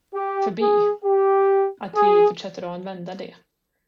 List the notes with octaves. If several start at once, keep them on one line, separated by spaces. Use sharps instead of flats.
G4
G#4
G4
G#4